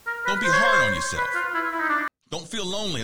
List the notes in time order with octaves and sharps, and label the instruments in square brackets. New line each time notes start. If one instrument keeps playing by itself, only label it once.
[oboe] A#4
B4
C5
C#5
C5
B4
F4
E4
E4
D#4
D4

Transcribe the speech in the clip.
Don't be hard on yourself. Don't feel lonely.